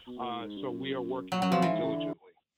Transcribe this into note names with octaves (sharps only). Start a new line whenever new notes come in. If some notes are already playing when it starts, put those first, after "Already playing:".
B2
A#2
A2
G#2
G2
F#2
F#3
F#2 F#3
F2 F3
F#2 E3
G#2
C#3
D3